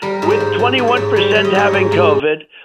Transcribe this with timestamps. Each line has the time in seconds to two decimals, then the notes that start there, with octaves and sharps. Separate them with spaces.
0.02 G3 A#4
0.22 G#2
0.30 C5
0.40 G#2
0.59 G#2
0.78 G#2
0.88 C#5
0.97 G#2
1.16 G3 C5
1.31 G3 C#5
1.45 D#5
1.55 G#2 C#5
1.73 G#2
1.92 G#2